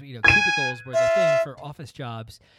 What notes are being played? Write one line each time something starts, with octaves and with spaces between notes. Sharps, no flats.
G#5 G#6 D#7
F4 E5